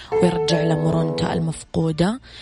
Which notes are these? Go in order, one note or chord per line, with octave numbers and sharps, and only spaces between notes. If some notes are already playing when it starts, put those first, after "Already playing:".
A4 F#5
E2 D5 E5